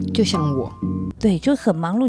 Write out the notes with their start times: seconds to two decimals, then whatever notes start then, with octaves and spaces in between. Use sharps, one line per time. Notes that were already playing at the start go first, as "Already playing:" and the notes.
Already playing: F#2 D3 F#3 A#3
0.34 C6 D6
0.82 F#2 D3 F#3 A#3